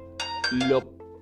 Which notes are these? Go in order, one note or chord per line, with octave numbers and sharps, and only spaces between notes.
A#5
G6
F5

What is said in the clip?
Lo